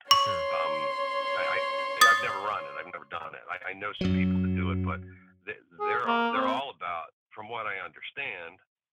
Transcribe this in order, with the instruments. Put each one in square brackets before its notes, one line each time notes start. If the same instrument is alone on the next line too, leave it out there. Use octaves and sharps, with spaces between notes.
[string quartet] C#5 C6 [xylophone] C#6
[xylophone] D#6 A6
[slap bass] F#2 F#3
[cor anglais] G#4
A#3
C4